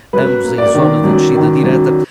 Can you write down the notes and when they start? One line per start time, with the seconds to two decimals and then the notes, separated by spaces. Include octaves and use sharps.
0.13 F#2 B4
0.44 A#3
0.58 D5
0.74 D#3
1.04 F#2
1.34 D#3
1.64 F#2